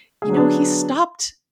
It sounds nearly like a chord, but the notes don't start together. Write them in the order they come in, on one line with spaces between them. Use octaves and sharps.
G#4 D3 F#3 B3 D4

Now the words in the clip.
you know, he stopped